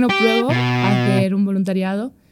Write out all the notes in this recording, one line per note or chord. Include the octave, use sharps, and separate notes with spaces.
G4
B2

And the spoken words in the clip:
no pruebo hacer un voluntariado?